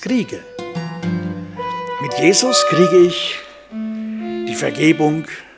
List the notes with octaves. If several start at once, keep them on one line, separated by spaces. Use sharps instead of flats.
B4
F4
E3 A#5
G2 F3
B4
F#4 D5
D5 D#6
A3
F4
D4